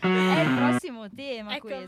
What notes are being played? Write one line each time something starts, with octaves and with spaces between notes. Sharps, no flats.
F#3
D#3
C3
B2